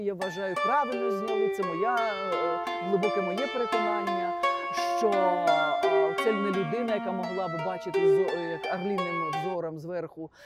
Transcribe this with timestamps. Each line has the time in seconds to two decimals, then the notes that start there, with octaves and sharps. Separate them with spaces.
0.21 A5
0.56 D5
0.92 G4
1.28 G4
1.62 C#5
1.97 A4
2.32 F4
2.67 F4
3.03 D5
3.38 A4
3.72 F4
4.07 F4
4.43 C#5
4.77 F4
5.12 D4
5.47 F5
5.83 G4
6.18 C#4
6.53 A#3
6.88 A#3
7.23 E5
7.59 A#4
7.94 G4
8.28 A5
8.64 G5
8.98 C#5
9.33 G4